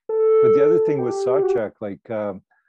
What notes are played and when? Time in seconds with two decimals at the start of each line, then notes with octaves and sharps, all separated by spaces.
0.09 A4
0.98 G4
1.43 F#4